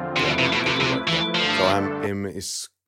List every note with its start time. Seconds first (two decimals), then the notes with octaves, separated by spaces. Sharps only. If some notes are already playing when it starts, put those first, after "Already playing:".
Already playing: E2 D3 F3 C4 F4
0.17 C3
0.25 B2 F3 A3 E4 B4
0.39 C3
0.52 B2
0.66 C3
0.80 C3
1.08 E3
1.35 G2 D3 F3 A3 D4 A4